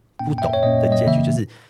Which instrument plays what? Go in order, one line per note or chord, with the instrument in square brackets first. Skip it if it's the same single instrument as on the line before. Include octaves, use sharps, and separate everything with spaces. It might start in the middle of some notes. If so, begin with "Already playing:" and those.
[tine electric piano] A#2 A#3 C#4 G5
G5
E5
C#5
A#2 A#3 C#4 D#5
D#5
C#3 E3 A#3 E5